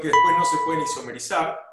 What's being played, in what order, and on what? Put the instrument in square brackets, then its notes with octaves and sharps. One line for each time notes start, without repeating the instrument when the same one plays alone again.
[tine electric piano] B5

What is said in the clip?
que después no se pueden isomerizar,